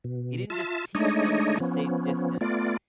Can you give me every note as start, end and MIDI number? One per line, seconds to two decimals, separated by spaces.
0.04 0.45 47
0.50 0.85 65
0.50 0.85 76
0.50 0.85 81
0.95 1.58 56
0.95 1.58 57
0.95 1.58 62
0.95 1.58 63
0.95 1.58 73
0.95 1.58 75
1.60 2.38 53
1.60 2.38 59
1.60 2.38 61
2.41 2.77 57
2.41 2.77 59
2.41 2.77 65
2.41 2.77 74